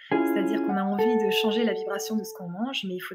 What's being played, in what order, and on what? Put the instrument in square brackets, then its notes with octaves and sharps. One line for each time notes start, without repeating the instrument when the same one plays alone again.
[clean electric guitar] C#4 G#4 [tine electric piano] E4 F4
[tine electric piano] F#5
[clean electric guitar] A4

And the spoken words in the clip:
C'est-à-dire qu'on a envie de changer la vibration de ce qu'on mange, mais il faut